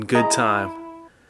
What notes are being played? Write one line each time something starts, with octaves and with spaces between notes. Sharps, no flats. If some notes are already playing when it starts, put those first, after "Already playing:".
E4 G#4 D#5 A#5